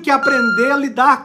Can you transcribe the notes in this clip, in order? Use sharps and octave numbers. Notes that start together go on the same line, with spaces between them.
F6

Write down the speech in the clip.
que aprender a lidar